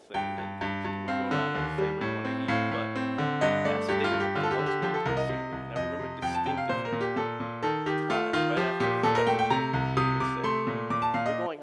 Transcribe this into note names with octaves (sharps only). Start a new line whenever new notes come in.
G2 G5
G2
G2
G2
C4 F5
D3
D#2
G3
A2
C4
A2 F5
A2
C4
D3
G2 D#5
A3 D5
G2 G4
F4
G2
G4
D3 F4
A4
G4
D3
G4
F3 G4
A4
C2 A#4
D#5
C3
C2
F2 D#5
C3
F2 G5
A5
C3 G5
F5
A#2 C5
A#4
A#2
G4
A#2 A4
A#2
D#3 A4
D#3 G4
A3 F4
D#3 F4
F3 G4
A#2 G4
A#2 A4
A#4
A3 G5
G5
C3 A#5
C2
C3 D#6
C3 D6
A3 C6
A#2
A#2 D6
A5
A#2 F5
D#5